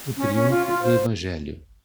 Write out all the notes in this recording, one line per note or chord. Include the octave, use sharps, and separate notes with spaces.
C#4
C#4
F4
F4
C5